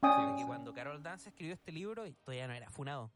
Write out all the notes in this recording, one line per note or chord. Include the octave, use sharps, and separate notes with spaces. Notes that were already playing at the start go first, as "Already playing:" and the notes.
C#4 D5 G5 G#5 D#6